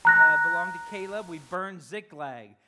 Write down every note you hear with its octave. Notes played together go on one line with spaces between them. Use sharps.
A#5 F#6 A#6